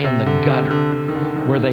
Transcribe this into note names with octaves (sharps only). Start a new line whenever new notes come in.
C3
D3
C3
D3
D3
D#3
D3
D#3